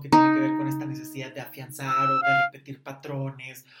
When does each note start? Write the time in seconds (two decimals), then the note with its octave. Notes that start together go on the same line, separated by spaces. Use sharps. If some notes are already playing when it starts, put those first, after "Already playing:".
0.12 D#4
1.88 E6
2.23 F5